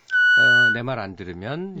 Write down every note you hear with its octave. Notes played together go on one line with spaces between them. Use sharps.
F#6